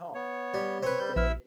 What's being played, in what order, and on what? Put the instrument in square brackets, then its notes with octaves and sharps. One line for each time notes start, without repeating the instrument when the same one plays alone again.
[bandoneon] B3 C#5
[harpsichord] G3
[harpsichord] C4 B4 [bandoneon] C#5
[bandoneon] G3 G6
[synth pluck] A#1 F6 [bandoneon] E4 E5 E6